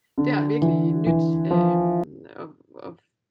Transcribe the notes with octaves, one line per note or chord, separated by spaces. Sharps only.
D3
E3
E3
F3